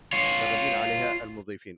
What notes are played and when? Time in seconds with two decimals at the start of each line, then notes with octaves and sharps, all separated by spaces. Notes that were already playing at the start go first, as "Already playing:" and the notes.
0.13 F4 C#5